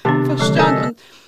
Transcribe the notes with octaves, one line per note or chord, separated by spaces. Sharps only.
C3 D#3 B3 D4
D3 F3 G#3
A4 A#4 D#5 E5 G#5